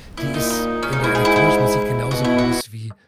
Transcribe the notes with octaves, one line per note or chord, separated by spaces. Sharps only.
A#2 E4
D#4
D#4
G#2 C#4
D#4
E4
G#4
E4
E4
B2 F#4
E4
F#4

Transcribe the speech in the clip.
die ist in der elektronischen Musik genauso groß wie